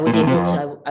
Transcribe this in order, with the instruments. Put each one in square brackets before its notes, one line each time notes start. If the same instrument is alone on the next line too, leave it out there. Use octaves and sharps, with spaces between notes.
[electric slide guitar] A#2
A2
E2
C3
F2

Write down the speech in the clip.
was able to I,